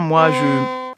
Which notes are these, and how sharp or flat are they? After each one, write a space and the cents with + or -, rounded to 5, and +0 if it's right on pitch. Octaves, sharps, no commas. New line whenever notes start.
C4 -35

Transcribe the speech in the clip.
moi je...